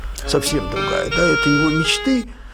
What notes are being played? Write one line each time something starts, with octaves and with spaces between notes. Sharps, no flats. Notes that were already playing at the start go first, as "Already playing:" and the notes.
C#3
D4
G3
A#4
G#4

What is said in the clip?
совсем другая. Да, это его мечты,